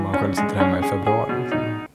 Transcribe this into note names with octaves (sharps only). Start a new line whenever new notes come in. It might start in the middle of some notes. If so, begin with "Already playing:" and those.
Already playing: E3
C#4
G#3
C#4
G#4
G#4
B2
D#4